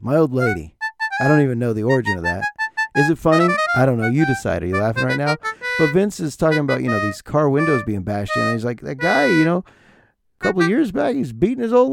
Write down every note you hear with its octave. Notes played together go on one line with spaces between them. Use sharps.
F5
F#5
A5
A5
G5
G#5
A#5
A#5
A5
G#5
A5
A5
G#5
D#5
E5
D5
D#5
F5
F#5
G5
D5
C5
B4
A#4
A4
B4
B4
B4
D#5
D5
D#5
B4
F#4
G4